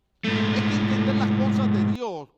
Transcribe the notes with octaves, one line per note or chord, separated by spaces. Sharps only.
G#2 A3